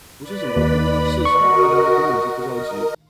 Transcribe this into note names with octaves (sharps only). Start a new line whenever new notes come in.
B4 D5 B5
D#2
F#4 A#4 D#5 C#6
A#4 D#5